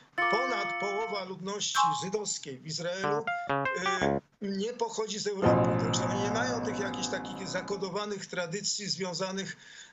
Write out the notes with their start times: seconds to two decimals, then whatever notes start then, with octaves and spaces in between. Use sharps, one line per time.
0.18 F4 A#4 D6 E6 A6 C#7
1.75 G#5 C6 C#6 E6 G6
3.04 D3
3.27 F5
3.50 C#3
3.65 C5
3.86 G4
4.02 C#2
5.42 A1 B2 F3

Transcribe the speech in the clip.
ponad połowa ludności żydowskiej w Izraelu nie pochodzi z Europy. Także oni nie mają tych jakichś takich zakodowanych tradycji związanych